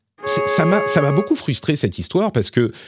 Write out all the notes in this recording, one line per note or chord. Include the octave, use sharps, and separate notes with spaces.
G#4 C#5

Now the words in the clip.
ça m'a beaucoup frustré cette histoire parce que